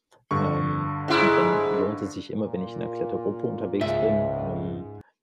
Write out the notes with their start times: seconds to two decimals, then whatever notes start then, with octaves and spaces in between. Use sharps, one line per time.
0.31 G2 D3 C#6
1.08 G#2 E4
2.34 A#2
3.81 C#2 G#2 E5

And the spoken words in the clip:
Mhm. Ähm, dann lohnt es sich immer, wenn ich in einer Klettergruppe unterwegs bin, ähm,